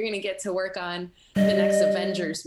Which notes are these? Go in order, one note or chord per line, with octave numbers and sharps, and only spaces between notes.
G3 D#5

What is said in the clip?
going to get to work on the next avengers